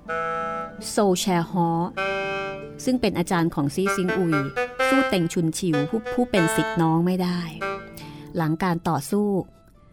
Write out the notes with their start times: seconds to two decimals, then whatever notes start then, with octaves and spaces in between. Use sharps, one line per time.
0.09 E3
1.97 G3
3.86 G3
4.08 A3
4.32 G3
4.57 B3
4.80 C4
5.73 B3
6.06 B3
6.37 A3
7.62 G3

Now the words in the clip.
โซแชฮอซึ่งเป็นอาจารย์ของซีซิงอุยสู้เต็งชุนชิวผู้ผู้เป็นสิทธิ์น้องไม่ได้หลังการต่อสู้